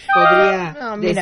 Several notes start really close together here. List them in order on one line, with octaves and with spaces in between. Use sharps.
G5 D#6 D6 D#5 F5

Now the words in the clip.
¿Podría No, no, mira.